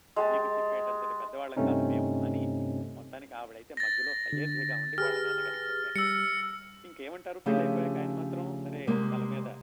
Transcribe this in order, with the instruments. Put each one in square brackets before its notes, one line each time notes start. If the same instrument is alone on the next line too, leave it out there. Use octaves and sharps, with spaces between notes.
[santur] G#3 G4 A5
[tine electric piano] G2 C3 A3 C4 C#4 D#4
[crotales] A6 A#6
[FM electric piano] D3
[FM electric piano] G4 G#4 B4 [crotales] F6
[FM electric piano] G3 [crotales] E6 C#7
[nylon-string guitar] C#3 F3 A3 D4 G4 G#4
C3 G3 G#3 A#3